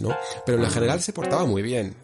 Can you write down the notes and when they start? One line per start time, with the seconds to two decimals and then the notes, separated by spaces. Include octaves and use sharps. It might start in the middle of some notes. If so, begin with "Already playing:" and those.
0.09 A#4 C5 F5 F#5 G#5 A5
0.58 F#2 D3
1.22 F#3 C4 F#4 C#5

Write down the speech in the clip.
¿no? Pero en general se portaba muy bien.